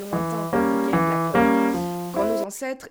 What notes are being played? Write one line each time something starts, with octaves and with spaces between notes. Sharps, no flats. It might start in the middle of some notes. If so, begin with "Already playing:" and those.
E3
G3 A#3 C#4
E3
G3 A#3 C#4
F3
C4 E4